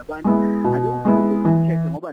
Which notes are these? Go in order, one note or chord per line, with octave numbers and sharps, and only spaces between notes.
G#3 B3 E4
B2
G#3 B3 E4
E3